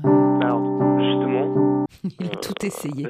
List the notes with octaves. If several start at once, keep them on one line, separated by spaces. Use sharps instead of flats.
C3 G3 D4
C3 G3 D4
C3 G3 D4